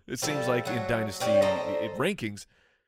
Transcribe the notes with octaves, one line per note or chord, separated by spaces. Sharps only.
F3 G3 A4
F#3 A3
C#4 G4 D5
A4 C5 D#5 A#5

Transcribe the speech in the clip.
It seems like in dynasty rankings,